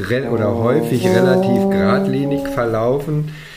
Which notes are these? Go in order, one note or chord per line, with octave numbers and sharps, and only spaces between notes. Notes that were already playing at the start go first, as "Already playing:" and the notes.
A#2
F#3
G3
C#4